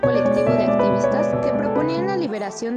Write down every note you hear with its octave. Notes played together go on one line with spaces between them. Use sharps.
B2 C#5
D5
G#3 C#5
D5
B2 E5
E5
G#3 D5
B4
B2
C#5
G#3
D5
B2 E5
D5
G#3 D5
A4
C#3 B4
G#3